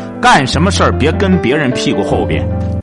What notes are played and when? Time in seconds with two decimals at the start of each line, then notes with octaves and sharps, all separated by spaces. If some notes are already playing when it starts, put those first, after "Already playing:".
Already playing: A2 G3 B3
0.14 B3
0.34 G3
0.53 F2 D4
0.73 E3
0.92 F4
1.13 G3
1.32 G4
1.52 D4
1.71 A3
1.92 D4
2.11 E2 G2 C4
2.21 F2
2.31 E2 G2 C4
2.41 F2 A2
2.51 G3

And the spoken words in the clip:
干什么事儿别跟别人屁股后边，